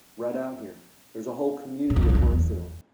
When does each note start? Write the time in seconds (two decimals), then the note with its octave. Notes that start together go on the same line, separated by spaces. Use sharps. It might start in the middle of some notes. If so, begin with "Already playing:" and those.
1.90 A#2
1.96 F2
2.03 G#2
2.09 F2
2.15 E2